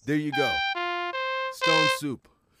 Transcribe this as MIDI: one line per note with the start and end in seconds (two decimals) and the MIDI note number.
0.33 0.70 79
0.75 1.09 65
1.13 1.50 72
1.62 1.94 72